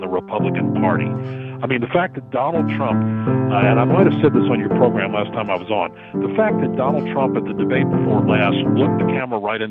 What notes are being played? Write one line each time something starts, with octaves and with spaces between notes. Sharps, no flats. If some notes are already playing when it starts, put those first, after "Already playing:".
Already playing: G3
C3 F3
A2 D3
A2 D3
C3
A2 D3
A2
C3
C3
F3
A2 D3
D3 G3
F3 A3
D3 G3
F3 A3
F3 A3
D3 G3
D3 G3
C3 F3
C3 F3
C3
A2 D3
G3
C3 F3
D3 G3
A2 D3
F3 A3
F3 A3